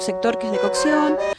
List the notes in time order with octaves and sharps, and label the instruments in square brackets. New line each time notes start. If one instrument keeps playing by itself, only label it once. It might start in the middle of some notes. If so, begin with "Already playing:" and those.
Already playing: [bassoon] F#3
[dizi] B4
C5
D5
C#5
[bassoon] F#3
[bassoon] G3 [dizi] D#5